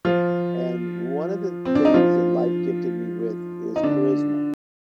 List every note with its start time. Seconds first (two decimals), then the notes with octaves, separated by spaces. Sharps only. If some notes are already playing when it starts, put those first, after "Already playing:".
0.05 F3 F4
1.65 C4
1.75 D4
1.85 D#4
1.94 F3 F4
3.76 D#4
3.83 D3 D4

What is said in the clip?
And one of the things that life gifted me with is charisma.